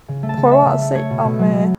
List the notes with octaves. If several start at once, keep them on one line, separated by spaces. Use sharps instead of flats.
C#3
A3
A5
C#3
A3 E5
C#3
A3
A3 C#5
B2
B2
F#3
A3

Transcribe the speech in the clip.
prøver at se, om, øh,